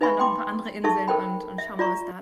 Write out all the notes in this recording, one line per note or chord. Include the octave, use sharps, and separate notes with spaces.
D#4 B4 E5 G#5 B5 C#6
G5 C6 D6
D#4 G#4 A4 E5 A5 C#6
A4 A#4 C5 G5 B5
E5
F4 D5 A#5 C#6